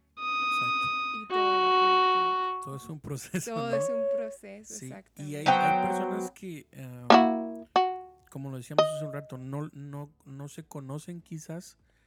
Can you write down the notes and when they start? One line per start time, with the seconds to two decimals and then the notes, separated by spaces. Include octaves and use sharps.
0.20 D#6
1.32 F#4
3.73 C#5
5.46 F#3 B3 C5 G5
7.10 A#3 E4 F#4
7.76 F#4
8.78 D#5